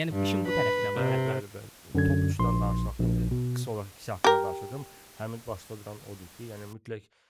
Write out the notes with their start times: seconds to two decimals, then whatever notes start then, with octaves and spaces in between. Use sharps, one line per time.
0.12 G2
0.48 B4
0.97 C3
1.95 F#2 D3 G#6
2.39 A#1 C6
2.99 A#1
3.31 B2
4.24 G4 A#4